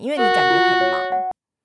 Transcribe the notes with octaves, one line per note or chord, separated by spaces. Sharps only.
F#4 A#4
F4
C#5
F#5